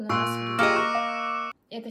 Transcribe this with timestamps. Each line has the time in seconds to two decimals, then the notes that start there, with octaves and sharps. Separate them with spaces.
0.09 A#2 C6 C#6 E6 F#6 D7
0.59 A#3 F4 G4 G#4 D#5 D6 C#7 E7
0.76 C#6 F#6
0.95 F5